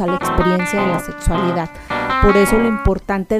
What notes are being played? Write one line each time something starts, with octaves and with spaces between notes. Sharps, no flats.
C#4
E2 B2 F#3 A3 C4 D4
D#4
D4
C3 F3 G#3
C3 F3 G#3
B2 G3 A#3 D4
C4
C#4
B2 G3 A#3